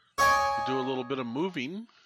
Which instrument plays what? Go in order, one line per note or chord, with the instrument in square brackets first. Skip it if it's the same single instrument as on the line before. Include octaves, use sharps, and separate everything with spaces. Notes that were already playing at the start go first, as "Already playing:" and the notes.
[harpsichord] C#5 D#5 G#5 D6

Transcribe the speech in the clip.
do a little bit of moving,